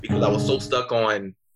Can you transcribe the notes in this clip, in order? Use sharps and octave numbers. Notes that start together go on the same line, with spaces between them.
C2 G#2 D3 G#4 D#5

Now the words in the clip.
Because I was so stuck on,